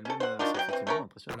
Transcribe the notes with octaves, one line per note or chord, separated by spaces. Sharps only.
C#4 A4
C5 F#5
D#3 F#3 D4 F4
F#3 G4 G5
E3 C4
A3 C#4 A#4